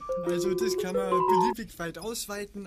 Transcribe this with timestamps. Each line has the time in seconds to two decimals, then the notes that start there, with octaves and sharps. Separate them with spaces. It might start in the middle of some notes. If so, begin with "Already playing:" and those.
Already playing: D6
0.09 C5
0.27 F4
0.44 F#4
0.61 F#4
0.78 G#4
0.94 B4
1.12 F#4 C6
1.20 B5
1.28 F#4 A#5
1.37 A5